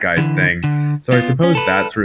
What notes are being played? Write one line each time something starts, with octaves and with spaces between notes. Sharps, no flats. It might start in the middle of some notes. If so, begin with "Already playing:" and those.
D3 E3
D3
B3 F4
C#4
A4 B4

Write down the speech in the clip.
guys thing. So I suppose that sort